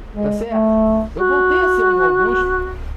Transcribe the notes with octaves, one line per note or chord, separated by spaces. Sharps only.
G#3
A3
F#4